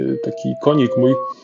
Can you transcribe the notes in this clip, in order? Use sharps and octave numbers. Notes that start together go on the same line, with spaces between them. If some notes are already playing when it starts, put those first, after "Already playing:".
A#4
E5
D6
C5
C#6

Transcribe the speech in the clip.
taki konik mój,